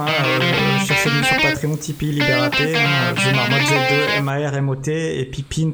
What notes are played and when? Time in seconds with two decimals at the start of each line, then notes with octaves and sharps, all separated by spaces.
0.09 D#3
0.25 D#3
0.42 F3
0.53 F3
0.58 G3
0.90 G3
1.07 A#3
1.23 C4
1.39 D#4
2.21 D4
2.54 C4
2.75 A#3
2.86 F3
3.18 G3
3.34 G#3
3.51 A#3
3.60 D4
3.68 D#4
3.76 C4
4.08 G#3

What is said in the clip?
Hein, euh, Cherchez-nous sur Patreon, Tipeee, Libérape, hein, The Marmot Z2, MAR, MOT et Pipine,